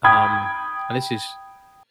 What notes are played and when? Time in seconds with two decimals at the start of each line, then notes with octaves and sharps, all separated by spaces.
0.04 G5 B5 D#6 G#6